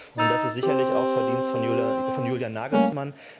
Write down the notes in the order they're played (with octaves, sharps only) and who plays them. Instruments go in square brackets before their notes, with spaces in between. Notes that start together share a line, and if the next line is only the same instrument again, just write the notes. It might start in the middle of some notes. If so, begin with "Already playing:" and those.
[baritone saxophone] D#4 [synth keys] E6 A6
[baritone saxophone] C4 [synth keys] G4
[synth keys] G3 A3 A#3 [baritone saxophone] C#4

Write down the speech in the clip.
Und das ist sicherlich auch Verdienst von, Julia, von Julian Nagelsmann.